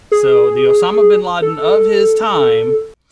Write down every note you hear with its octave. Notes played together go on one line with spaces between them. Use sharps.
G#4
A4